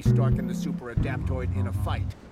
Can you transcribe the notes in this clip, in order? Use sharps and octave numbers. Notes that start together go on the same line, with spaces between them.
B2 G#3 A#3 D4
F3
F#2 A2 C3 D#3 C4
C2 F2
G2
C2 G#2